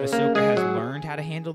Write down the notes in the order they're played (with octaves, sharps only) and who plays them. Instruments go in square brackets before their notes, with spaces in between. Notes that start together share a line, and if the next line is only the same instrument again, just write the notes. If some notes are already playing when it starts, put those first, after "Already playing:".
Already playing: [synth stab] C#3
[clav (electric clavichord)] A#3
[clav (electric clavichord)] G#3 [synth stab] G#4
[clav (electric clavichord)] F#3